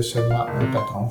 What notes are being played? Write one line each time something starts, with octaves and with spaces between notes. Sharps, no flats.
D5
F5
F#1
C3
C6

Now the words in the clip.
a seulement un patron.